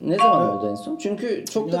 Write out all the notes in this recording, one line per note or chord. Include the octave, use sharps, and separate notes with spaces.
F5 C#6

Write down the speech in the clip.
ne zaman Evet. oldu en son? Çünkü çok da top...